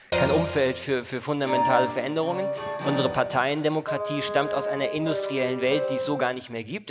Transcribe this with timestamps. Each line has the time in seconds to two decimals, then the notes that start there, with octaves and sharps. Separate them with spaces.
0.12 F2 C5 D5 A#5 F6 D#7
1.44 A#2 G3 A#3 D4 D5 A#5
2.23 C#3 G3
2.55 A2 A3 G#4
2.79 E3 F3 G3 A3 B3 D#4
3.87 G#3
5.07 G3
5.71 C4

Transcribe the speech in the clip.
kein Umfeld für, für fundamentale Veränderungen. Unsere Parteiendemokratie stammt aus einer industriellen Welt, die es so gar nicht mehr gibt.